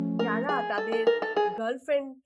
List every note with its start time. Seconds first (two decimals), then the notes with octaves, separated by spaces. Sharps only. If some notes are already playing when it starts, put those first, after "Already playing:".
Already playing: F3 A3 C#4
0.19 A#4
0.49 G#4
0.78 A4
0.92 A4
1.07 A#4
1.22 A4
1.36 G#4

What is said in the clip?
যারা তাদের গার্লফ্রেন্ড